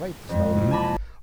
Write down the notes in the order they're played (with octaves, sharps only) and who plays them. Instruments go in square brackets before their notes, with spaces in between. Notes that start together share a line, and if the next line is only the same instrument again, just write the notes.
[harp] F2 [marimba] F#3 G#3
[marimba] C3 E4
[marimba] A#3 D6 A#6 [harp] G#5 A5 B5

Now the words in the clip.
väitis Lauri mm, -hmm.